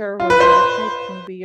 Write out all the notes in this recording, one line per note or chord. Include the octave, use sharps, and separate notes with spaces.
F4
B4
C5